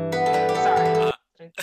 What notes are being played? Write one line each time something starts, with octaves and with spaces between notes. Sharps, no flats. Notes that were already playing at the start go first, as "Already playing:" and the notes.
Already playing: G2 E3
B3 B4
A4
G3 B4
G4
B3 A4
E3 A4
B4
A4